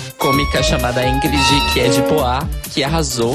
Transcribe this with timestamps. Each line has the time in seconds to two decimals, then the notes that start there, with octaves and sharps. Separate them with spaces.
0.20 C#6
0.55 D#5
0.90 G#4
1.35 A#5 E6
1.78 A#3 C#4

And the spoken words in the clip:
cômica chamada Ingrid, que é de Poá, que arrasou.